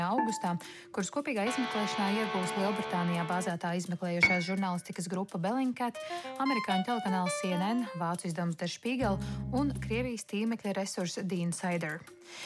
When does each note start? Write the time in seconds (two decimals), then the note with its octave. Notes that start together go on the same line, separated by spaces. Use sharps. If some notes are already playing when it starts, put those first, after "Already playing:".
0.18 D#4
1.47 A3 F#4
4.23 C#7
5.95 D#5
6.10 F4
6.24 C4
6.46 C6
6.70 F#5
6.88 F#5
7.08 A4
7.26 D5
7.52 D4
7.68 F4
7.86 C5
9.02 C2 G#3